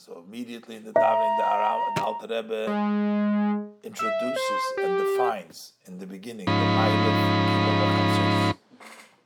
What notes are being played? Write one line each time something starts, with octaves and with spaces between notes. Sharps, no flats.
E5 A#5
G#3
E5
C5
G4
G#2 F3 C#4 D#4 B5